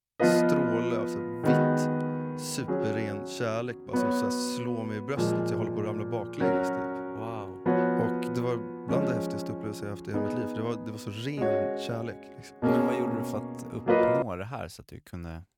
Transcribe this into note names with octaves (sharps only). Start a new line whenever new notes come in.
F3 B3 F4 B4 D#5
D#3 G#3 B3 F#4
F#3 C#4 G#4
F#3 B3 F#4 C#5
A#2 F3 G#3
F#3 C#4 F#4 A#4
F3 B3 F#4 C#5
F3 G#3 C#4
B3 D#4 G#4
G#3 C#4 F#4 C#5
B2 A#3 C#4 G#4
F#3 A#3 F4 B4 D#5